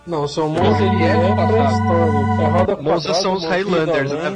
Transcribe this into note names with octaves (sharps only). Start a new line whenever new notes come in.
G2 A3 F#5 B5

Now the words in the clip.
Não, o seu Monza Ele ele é é passado. pré-história. É roda Monza são os vida Highlanders, né, além.